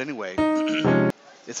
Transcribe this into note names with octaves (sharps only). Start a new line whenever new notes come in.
D#4
C3 F3 G#3 C#4